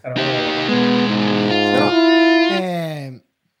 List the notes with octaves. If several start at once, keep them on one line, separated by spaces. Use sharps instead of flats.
D#4 G4
B2 G#3 B3
G#2
F4
E4